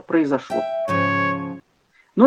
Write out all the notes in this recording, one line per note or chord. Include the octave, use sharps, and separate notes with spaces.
E5 G5
G#2 C#3 F3 C#5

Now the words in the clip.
произошло. Ну,